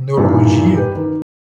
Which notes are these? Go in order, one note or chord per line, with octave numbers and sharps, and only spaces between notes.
E2 G2 A#2 D#3 E3
G4 B4
D#3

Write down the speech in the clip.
neurologia,